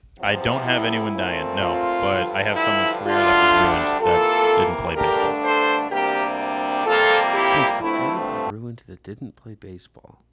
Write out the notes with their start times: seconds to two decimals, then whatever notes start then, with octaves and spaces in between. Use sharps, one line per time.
0.18 E2 C3 F3
0.67 E4
1.13 A#2 A3 C4
1.62 F4
2.10 G2 D3 F3
2.56 E4
3.05 D2 D3 G3 D4 F4
4.00 C3 E3 A#3 F4 A4
4.95 G2 D3 A3 D4 G4 A#4
5.43 A4 C5
5.90 D2 C3 G3 A#3 D4 G4 A#4
6.86 F2 C3 G3 A#3 F4 A4
7.34 E4 G4
7.81 G2 D3 F3 A3 C4 E4